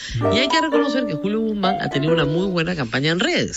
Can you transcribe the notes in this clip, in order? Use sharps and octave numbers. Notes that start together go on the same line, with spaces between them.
D4 G4 A#4 E5
B5
D4 A#4 D5
F5 F#5
F4 E5
D#4 F4 B4 E5